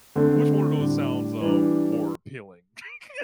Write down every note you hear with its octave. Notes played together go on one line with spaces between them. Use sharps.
D3 A3 C4
A2 G3 D4
E3 G3 D4